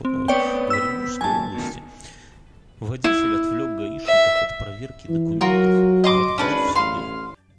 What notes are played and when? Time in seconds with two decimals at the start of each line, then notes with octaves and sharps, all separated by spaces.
0.05 C4
0.28 B3 C4 B4 C#5 D5 G5
0.70 E6 B6
1.21 F#2 A#2 G#5 A5
1.54 B2 D#3
3.04 E4
4.06 E5
5.09 E3
5.41 F#3 F4 F#4 A#4
6.04 D#5 C6 D6
6.38 G#1 C#4 D4 B4
6.75 A1 F5 C6